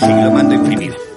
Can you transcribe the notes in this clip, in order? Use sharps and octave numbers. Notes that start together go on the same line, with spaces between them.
A2 E5 G5
D4